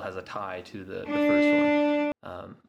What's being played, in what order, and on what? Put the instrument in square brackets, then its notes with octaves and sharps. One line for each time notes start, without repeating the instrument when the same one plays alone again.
[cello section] D4